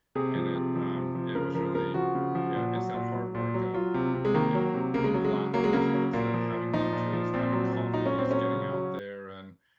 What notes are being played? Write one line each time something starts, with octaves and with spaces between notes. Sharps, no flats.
C3 G#4
F3
C3
F3
C3
F3
C#3 A#4
F3 A#4
C#3 A#4
F3 F#4
C#3
F3
A#2
F#3
A#2
F#3
A#2
F#3
F#3 F4
C3
C3
G#3
D#3 A#3
F#3
C3
C#3 A#3
G#3
F#3
G#3
C#3
F#3 A#3
G#3
C#3 A#3
F#3
A#2 A#3
F3
A#2
F3 D#4
A#2
F3
A#2 C4
F#3
A#2
F#3 D#4
C#4
A#2
C4
F#3 C#4
C#3
F#3